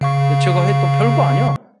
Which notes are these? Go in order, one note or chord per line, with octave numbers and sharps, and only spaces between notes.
C#3 F5 C#6